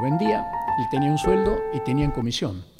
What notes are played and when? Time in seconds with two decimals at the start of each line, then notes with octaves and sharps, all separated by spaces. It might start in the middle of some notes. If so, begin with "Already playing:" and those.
Already playing: A5 A#5
0.11 F5
0.25 A5
0.40 A5
0.53 A#5
0.68 A5
0.96 G5
1.24 A4